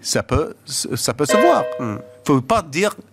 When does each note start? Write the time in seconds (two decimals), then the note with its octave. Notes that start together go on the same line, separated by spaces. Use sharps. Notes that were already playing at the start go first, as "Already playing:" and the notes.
1.29 B4 C5 D#5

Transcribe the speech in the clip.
Ça peut, ça peut se voir. Il hmm. ne faut pas dire